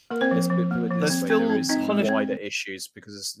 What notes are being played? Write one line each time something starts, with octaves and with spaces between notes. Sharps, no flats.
A#3 A#4
C4 C5
F3
F3
A#3
F3
C4
C4
C4
C4 D#4 D#5
G#3
C4